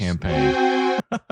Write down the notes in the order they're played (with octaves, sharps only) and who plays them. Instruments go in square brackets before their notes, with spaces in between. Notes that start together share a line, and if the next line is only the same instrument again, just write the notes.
[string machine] C4 F#4 C5 G5 G#5